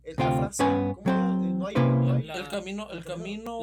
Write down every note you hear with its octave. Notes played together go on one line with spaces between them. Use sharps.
D2 C3 C4 F4 G5
G2 B3 C#4 B4 G#5
F#3 C4 C5
C3 A#3 C#4 E4 B4 C5